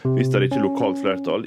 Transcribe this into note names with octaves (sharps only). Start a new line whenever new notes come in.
C3
C#4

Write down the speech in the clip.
hvis det er ikke lokalt flertall.